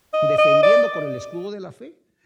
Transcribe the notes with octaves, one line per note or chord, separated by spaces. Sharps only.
D#5
D#5
D5